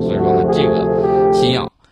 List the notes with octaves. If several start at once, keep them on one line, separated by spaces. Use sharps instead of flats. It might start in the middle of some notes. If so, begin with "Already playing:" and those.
Already playing: D2 C3 F3 A3
F#4
G#4
G4